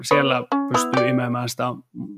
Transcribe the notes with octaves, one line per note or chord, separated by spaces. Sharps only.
B3 B4 C#5
C#4
B3 E4
G4 D5